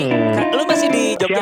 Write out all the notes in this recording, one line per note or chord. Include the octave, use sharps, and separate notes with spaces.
D4 E4
D#4 F4
D4 E4
C4 D4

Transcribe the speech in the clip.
Mm-mm. ka- lu masih di Jogja